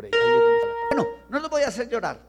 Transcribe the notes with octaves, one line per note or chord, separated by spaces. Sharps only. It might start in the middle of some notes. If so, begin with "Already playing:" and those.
A#4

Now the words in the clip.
Ahí es donde está la cabeza. Bueno, no los voy a hacer llorar.